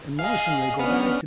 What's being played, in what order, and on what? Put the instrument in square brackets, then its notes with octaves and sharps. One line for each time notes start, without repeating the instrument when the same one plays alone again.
[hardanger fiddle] G#4 D#5 [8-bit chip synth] F5
[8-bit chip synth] B3 F6 [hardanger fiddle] C#4 D4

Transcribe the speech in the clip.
emotionally go back to